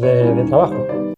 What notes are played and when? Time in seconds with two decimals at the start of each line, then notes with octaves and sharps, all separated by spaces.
0.03 B2 C#5
0.20 G3 A#3 C#4 E4
0.37 D#2
0.55 D#3 G3
0.72 C3 C5
0.89 D#3 G3 B3 D5